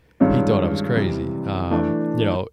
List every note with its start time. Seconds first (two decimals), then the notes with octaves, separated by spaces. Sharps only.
0.20 G2 D#3 G#3 C#4 F4
0.95 C3 E3 G3
1.71 E3 A3 D4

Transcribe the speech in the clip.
he thought I was crazy, um, you know.